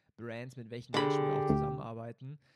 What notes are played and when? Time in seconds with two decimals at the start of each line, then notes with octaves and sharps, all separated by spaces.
0.94 D3 G4 G#4 B5
1.49 D2